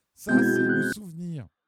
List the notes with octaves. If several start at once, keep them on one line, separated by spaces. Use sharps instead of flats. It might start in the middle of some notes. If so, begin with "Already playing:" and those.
B2 G#3 C4 E4 G6
G#6
G6
F#6